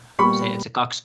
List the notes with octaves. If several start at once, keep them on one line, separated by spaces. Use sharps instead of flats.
A#2 G3 B3 B5 C#6